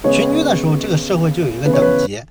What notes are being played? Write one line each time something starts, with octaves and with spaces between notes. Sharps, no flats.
C#3 G#3 B3 C#5
C#3 E3 B3 B4
C#5
B4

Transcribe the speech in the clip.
群居的时候，这个社会就有一个等级。